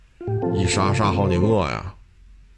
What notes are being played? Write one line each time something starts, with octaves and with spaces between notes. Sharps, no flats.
F4
A2 G4
F3 C4 F4 A4
A2
F3 C4
C3
D#3 A3 C4
C3 A4 C5
D#3 A3 C4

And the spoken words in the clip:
一杀杀好几个呀，